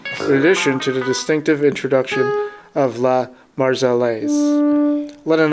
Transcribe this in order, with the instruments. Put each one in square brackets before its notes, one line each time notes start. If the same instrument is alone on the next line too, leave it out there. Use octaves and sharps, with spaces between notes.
[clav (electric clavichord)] C#5
G1
B3
F3
D#4
B3
[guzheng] G#4
[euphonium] D4